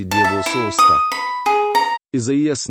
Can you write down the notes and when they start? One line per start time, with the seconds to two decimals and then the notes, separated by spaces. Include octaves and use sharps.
0.11 A5
0.24 E5
0.46 E4
0.79 D#6
1.12 B5
1.46 G#4
1.75 A#5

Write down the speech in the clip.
į Dievo sostą. Izaijas